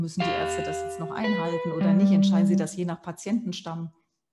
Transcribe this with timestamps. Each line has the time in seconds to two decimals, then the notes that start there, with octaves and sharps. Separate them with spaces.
0.20 G4 F5
1.24 B4
1.81 G3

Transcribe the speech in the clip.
Müssen die Ärzte das jetzt noch einhalten oder nicht? Entscheiden sie das je nach Patientenstamm?